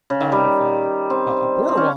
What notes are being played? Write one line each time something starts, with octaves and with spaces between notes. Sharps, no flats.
C#3
D#3
G3
C4
C4
C#4